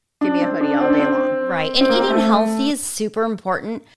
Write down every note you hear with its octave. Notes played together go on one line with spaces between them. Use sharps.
D4
C4
D4
C4
D4
C4
C4
A#3
C4
A3